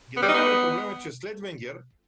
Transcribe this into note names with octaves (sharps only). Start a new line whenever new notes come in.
B3
G3
D#4
B3